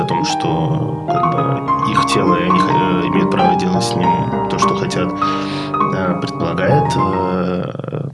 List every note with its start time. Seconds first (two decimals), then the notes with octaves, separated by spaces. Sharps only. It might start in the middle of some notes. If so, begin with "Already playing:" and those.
Already playing: G3 G#5
0.10 A#5
0.20 D#3
0.30 G5
0.48 D#2
0.79 D#2
1.08 F3 F5
1.16 D#6
1.23 C#6
1.37 C#3 D#6
1.67 C#2 C6
1.82 C#6
1.97 C#2 C#6
2.12 C#6
2.26 D#3 C6
2.50 C#6
2.55 G2 C6
2.70 A#5
2.85 G1
3.15 G3
3.39 G5
3.44 G3 G#5
3.74 A#2
4.03 C2 A#5
4.33 C2
4.62 G3 C#6
4.92 G2
5.22 G1 D#6
5.50 G1
5.74 D#6
5.80 G3 C#6
6.10 C#3
6.40 F2
6.69 F2 G#5
6.85 A#5
6.98 F3 C6
7.13 A#5